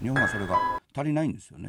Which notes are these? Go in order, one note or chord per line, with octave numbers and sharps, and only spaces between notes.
G#6
B5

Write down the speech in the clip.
日本はそれが足りないんですよね。